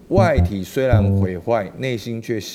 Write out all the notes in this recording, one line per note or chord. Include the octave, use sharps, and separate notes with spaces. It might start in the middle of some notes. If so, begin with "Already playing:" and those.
A2
F2
G#2
G2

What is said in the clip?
外体虽然毁坏，内心却